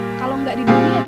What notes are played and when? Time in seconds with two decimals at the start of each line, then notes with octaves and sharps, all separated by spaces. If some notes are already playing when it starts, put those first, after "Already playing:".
Already playing: A#2 G3 A#3
0.67 A#2 G3 C4 F4 G#4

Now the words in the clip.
kalau nggak di dunia ya Hmm.